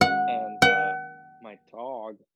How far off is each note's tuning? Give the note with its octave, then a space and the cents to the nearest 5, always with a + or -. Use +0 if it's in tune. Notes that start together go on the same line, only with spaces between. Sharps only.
F#5 -15
F#5 +35